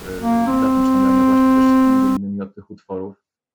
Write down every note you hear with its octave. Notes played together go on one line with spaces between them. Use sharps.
A#3
C4